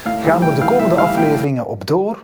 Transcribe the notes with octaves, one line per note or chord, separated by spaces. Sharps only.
A2 F5
E3 G3
A2 G5
E3 G3 F5
A2 E5
E3 G3 F5
A2 G5